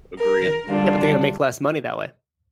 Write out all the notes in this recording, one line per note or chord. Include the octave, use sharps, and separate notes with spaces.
A#4
D3 G3 D4 F4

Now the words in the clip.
Agreed. Yep. Yeah, but they're gonna make less money that way.